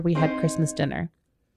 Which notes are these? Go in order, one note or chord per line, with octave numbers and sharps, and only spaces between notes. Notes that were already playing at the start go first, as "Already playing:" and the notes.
C4 D#4 G#4 C5